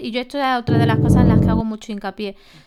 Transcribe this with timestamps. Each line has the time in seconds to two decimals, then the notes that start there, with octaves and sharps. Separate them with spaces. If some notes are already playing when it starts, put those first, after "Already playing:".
0.68 G#2 B2 D3
1.05 F#1